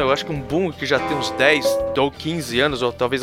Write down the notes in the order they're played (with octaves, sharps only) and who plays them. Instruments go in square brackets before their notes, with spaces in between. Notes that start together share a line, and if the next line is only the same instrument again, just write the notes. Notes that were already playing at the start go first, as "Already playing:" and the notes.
Already playing: [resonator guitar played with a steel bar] F#2 G#3 C4
E3 G#3 C4 E4
[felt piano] C#5